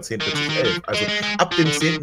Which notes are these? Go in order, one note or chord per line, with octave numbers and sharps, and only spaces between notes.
D#3
D3
D#3
F3
G#3
G#3
G#3
F3
D3
D#3